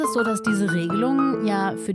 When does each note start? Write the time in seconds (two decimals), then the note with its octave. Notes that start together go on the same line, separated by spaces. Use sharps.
0.04 A3 C6
0.18 F6
0.25 E6
0.47 E3 F6
0.68 F#6
0.90 E3 E6
1.19 D#6
1.33 A3